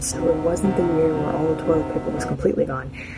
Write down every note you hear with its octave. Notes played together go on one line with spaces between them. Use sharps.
C3 D#3 F#3
C3 D#3 F#3
C3 D#3 F#3
C3 D#3 F#3
E3 B3 D#4